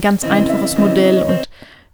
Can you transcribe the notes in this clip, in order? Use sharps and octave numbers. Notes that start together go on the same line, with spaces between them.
C#3 E3 C4 D#5
E5
C#3 E3 C4 D#5
D#5
C#5
C4 C5